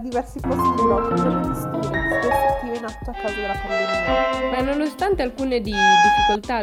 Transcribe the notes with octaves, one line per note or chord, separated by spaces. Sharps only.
F2
C6
A#3
E6
F3
D#4
F#1
E4
A#6
C#5
G#5
G4
E5
C4
G#5